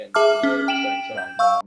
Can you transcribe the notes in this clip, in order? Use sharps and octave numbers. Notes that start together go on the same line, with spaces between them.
G#4 E5 A5 D6 F6
C#4
G5 D7 E7 F#7
G6
F5 C#6 E6